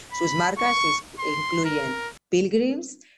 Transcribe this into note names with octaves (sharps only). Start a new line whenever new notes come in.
B5
C#6
C6
A#4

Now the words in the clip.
Sus marcas incluyen Pilgrims,